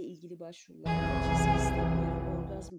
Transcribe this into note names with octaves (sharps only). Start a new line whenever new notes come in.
F1 B1 C3 E3 G#4